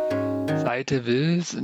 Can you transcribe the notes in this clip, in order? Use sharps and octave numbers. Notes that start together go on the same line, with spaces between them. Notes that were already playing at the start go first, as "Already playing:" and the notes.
Already playing: D#4 F#4
G#2 C#4
D#3 F#3